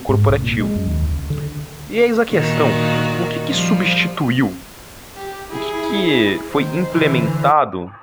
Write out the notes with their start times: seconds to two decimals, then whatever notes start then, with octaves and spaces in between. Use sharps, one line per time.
0.09 G#2
0.29 C2
0.44 A#2
0.60 G#3
0.76 F#2
0.87 D#2
1.10 C#2
1.30 D3
2.29 A#2 D#3 F#4
3.47 F3 G3
5.15 G4
5.48 E4 G#4
6.51 D#3 C5
6.87 D3 E3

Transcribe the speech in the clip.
corporativo. E eis a questão: o que, que substituiu? O que, que foi implementado